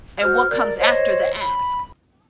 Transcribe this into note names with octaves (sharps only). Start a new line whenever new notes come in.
F#4 C5 F6
A#4 D5
C5 C#5 D#5
B5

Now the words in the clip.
and what comes after the ask